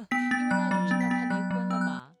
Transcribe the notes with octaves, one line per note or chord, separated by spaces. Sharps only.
B3 B6
B3 A6
F#3 F#6
F#3 A6
B3 A6
B6
B3 A6
F#3 F#6
F#3
B3 E6
F#6